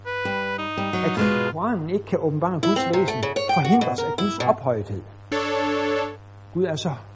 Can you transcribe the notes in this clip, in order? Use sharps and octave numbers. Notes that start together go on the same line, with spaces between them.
B4
G3
D#4
G3
F#3
B2 G#3 F4 B4
E4
C4
C3
A3
C#3
C#5
G5
F#4
B2
A#4
E4
B2
D4 A4 C#5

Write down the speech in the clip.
At Koranen ikke kan åbenbare Guds væsen, forhindres af Guds ophøjethed. Gud er så